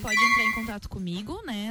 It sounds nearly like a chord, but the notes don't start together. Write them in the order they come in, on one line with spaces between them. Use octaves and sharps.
B6 D7 C#6 C7